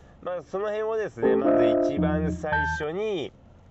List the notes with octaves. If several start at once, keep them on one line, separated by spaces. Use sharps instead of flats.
A3 C#4 G4 A4
D4 F4 C5 D#5 E5
E2 F3 D#4
D#2 A5 G6